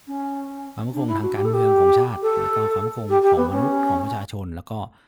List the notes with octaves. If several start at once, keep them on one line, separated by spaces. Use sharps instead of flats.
C#4
D4
E4
F#4
G4
A4
G4
A4
G4
G4
B3
C#4